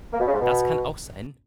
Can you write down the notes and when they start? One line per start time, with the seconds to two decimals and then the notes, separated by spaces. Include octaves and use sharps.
0.13 A#3
0.20 B2
0.27 C#3
0.33 G#2
0.40 B2